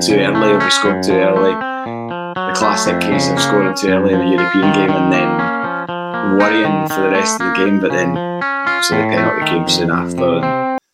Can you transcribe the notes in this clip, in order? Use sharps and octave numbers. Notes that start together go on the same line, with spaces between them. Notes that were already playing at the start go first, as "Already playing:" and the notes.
Already playing: F2
C#3
A3
C#4
F#2
F3
A3
C4
A#2
F3
F#3
A3
F2
C#3
A#3
C#4
F#2
F3
F4
D#3
D#3
A#3
C#4
F3
F3
A#3
D#4
D#3
D#3
A3
A#3
D#4
C#3
F3
C#4
F4
A2
A3
D#3
F2
F2
C3
C4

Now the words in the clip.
too early? Have we scored too early? The classic case of scoring too early in a European game and then worrying for the rest of the game. But then obviously the penalty came soon after, and